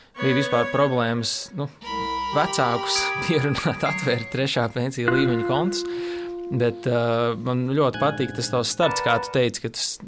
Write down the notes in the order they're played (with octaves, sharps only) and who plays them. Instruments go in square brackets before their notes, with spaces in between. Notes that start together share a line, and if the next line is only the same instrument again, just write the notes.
[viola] B3 C#5
C#5
[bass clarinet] C2 [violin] A#4 B5
[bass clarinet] G4
[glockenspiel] D#6 G#6 D7
[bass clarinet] F#3 [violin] C#5 [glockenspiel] C7
[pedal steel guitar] F4 F#6
[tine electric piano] A#1 G#2 G#5 F#6 G#6
A#4 B4 D5 F#5 A5